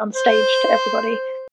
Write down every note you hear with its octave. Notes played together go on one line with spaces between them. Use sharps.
C5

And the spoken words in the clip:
on stage to everybody